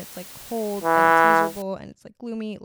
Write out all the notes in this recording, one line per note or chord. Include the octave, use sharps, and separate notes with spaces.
E3